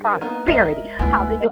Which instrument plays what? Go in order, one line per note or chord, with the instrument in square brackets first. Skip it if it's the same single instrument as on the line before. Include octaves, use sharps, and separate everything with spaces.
[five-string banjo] A#3 B3 D#4
[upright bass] G#3 [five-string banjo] A#4 D#5 E5
[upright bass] D2 [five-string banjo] G#3 B3 E4